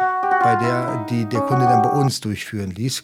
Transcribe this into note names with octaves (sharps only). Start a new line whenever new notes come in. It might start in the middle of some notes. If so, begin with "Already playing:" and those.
Already playing: F#4
G4
F#4
F4
E4
E4
D#4
C#4
F#4
G4